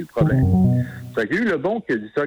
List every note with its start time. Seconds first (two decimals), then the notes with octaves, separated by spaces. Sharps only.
0.20 D#3
0.31 C3
0.42 F#2
0.53 F#3
0.64 B2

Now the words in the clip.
le problème. Ça qu'il y a eu le bon qui a dit ça.